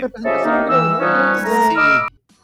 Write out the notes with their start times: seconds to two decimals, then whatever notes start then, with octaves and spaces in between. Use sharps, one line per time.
0.24 C#3 F3 G4 A4 D#5 E5
0.44 D#3 A#3 D#4
0.69 E3 E6
0.99 A#2 F3 G3 B3 C#4 D#4
1.44 A3 A#5
1.75 D#5 B5 D6 E6 F6